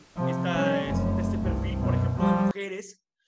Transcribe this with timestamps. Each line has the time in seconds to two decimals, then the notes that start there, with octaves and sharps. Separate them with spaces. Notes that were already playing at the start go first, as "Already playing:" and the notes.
0.16 C3 F3
0.55 G3 C#4
0.86 F1 F#2
1.41 C2 G2
1.80 F#2 B2
2.19 F3 G3